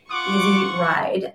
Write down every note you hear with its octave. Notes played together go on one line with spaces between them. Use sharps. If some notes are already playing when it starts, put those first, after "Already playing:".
F4 F#5 C#6 D6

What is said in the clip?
easy ride.